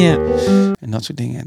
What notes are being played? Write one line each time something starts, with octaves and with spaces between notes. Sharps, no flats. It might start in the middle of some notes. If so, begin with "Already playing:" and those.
Already playing: G4
D#2
B3
G3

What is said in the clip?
Ja. En dat soort dingen.